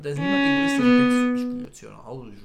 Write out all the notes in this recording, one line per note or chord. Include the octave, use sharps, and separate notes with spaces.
C#4
B3